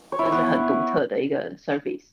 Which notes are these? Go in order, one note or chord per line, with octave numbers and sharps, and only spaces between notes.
C#5
E4
C#5
B3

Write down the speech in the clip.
算是很独特的一个 service。